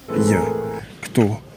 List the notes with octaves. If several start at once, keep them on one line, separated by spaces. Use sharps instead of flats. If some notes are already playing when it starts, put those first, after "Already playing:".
A2 E3 G#3 C4 A4 B4
G#4 A#4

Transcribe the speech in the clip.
я. Кто